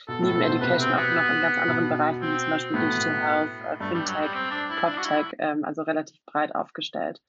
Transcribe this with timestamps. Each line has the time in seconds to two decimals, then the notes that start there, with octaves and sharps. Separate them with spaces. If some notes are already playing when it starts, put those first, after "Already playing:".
0.08 B2 A4
0.23 A2 A4
0.35 B2
0.44 C5
0.49 B2
0.61 C3 B4
0.80 C4
0.98 B3
1.68 B2
2.22 C4
2.74 A2 B3
3.80 G2 A3
3.94 G3
4.07 F#3
4.21 G3
4.34 C4
4.51 D4
4.70 E4
4.86 D4
4.98 F#4
5.05 E4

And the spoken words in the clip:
neben Education auch noch in ganz anderen Bereichen, wie zum Beispiel Digital Health, äh, Fintech, PropTech, ähm, also relativ breit aufgestellt.